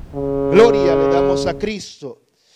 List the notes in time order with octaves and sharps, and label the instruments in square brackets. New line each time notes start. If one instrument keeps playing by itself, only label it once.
[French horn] C#3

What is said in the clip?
Gloria le damos a Cristo.